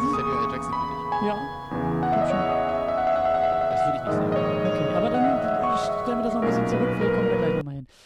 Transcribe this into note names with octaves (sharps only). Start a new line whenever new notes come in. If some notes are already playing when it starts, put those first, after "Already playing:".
Already playing: E2 C#3 E3 A#3 C#6
D#6
C#6
B5
G#5
E2 C#3 E3
F#5
E5
D#5
C#5
D#5
E5
E5
F#5
E5
F#5
E5
F#5
E5
F#5
E5
F#5
E5
A#1 G#2 D#3 G#3 D#5
D#5
C#5
C#5
D#5
F#5
E5
E5
C#6
E5
B1 A#2 F#3 A#3 C#4 A#4
B4
B4
A#4
A#4
B4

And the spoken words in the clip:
Das ist Samuel L. Jackson für dich. Ja, ich glaube schon. Das würde ich nicht sagen. Okay, aber dann äh, stellen wir das noch ein bisschen zurück, vielleicht kommen wir da gleich nochmal hin.